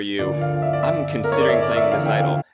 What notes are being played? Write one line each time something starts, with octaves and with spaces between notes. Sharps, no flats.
D2 D3 F3 A#3 D5
F5
E5
D5
E5
A#4
C#5
D5
E5
D5
E5
E2 D3 F3 F5
G5
F5